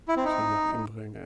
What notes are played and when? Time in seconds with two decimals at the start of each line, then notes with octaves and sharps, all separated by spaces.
0.08 E4
0.17 C4
0.25 D#4